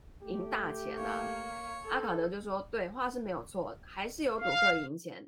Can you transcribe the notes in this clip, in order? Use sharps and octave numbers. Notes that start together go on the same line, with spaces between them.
A3 G4
A#3 C#5
A4
F5